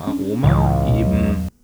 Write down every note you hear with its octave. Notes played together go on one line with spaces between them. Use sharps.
C#4 D4
C#2 A2 C#3 E3
A#1 B2
E2 F#3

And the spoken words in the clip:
Aroma, eben